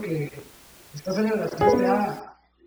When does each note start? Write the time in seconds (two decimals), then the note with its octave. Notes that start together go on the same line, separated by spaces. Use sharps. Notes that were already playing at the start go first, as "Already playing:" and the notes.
1.61 G#4
1.67 B4
1.73 B3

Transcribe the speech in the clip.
que esta celebración sea,